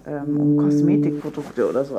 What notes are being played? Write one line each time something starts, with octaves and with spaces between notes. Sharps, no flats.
D3